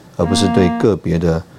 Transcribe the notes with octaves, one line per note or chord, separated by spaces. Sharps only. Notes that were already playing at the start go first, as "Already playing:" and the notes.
A#3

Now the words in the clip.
而不是对个别的